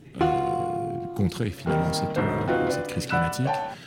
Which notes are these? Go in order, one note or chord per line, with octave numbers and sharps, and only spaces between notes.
F4 F#4
D#3 G3 A#3 C4
E1 G#2 B2 C5
C4 D#4 F4 F#4 B4
B4 D5
D5 F#5 B5 E6 F#6 E7
C#5 G5 A5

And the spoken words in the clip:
euh, contrer finalement cette, euh, cette crise climatique.